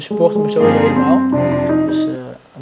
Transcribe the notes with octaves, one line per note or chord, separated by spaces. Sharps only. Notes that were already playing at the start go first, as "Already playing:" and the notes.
G#3
G#3
G2 F3 A#3 C4 D#4 G#4
C4
F2 C3 F3 D4
D4
D#4
D#4